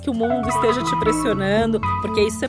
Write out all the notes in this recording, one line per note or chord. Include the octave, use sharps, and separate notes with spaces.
F#5
C#3 E5
C#6
B5 D#6
A3
E6
B5 D#6
E3
B5 D#6
D#4 C#6 E6
C#3
A3
F#2 B5 D#6
A3